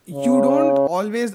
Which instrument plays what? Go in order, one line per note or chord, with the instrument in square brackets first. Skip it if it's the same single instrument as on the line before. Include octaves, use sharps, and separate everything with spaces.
[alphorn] C#3